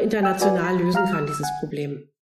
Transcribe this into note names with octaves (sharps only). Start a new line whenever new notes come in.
G5 E6
F#4 B4 D5 G#5
B5
G3 F5 A#5 F6
E6
F#5 G#5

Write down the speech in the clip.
international lösen kann, dieses Problem.